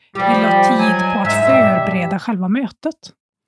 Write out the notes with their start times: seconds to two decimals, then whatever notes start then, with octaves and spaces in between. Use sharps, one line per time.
0.15 F3 G3 G4
0.79 F#3 D#5 G#5
1.25 G#2 D#4 E5
1.47 G2 B2